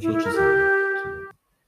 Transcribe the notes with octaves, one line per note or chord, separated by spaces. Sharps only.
E4
E4
A#4
G4